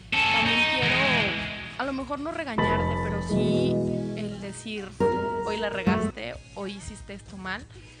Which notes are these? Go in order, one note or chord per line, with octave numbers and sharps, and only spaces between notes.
C#4 A4
D#4
E3 G#3
F1 B5 A6 B6 F#7
B2 E3 G#3
A#4
A3